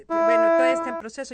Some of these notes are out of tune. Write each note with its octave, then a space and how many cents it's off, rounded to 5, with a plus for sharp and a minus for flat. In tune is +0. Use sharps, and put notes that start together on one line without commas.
E4 +10